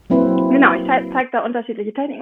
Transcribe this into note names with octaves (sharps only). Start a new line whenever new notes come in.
F#3 A#3 C4 E4 B4 C5